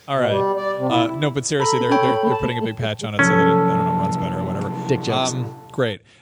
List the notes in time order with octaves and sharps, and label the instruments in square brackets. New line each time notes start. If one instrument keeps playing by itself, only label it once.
[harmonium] B2
G3
D5
C3
E4
[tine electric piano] A4 A#5 [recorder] B5
[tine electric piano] A4 C#5 G5
[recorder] A5
[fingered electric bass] C3 F3 F#3 [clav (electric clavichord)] C#4 [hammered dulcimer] A4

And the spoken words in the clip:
All right. Uh, no, but seriously, they're they're they're putting a big patch on it so that it I don't know runs better or whatever. Dick jokes. Um, great.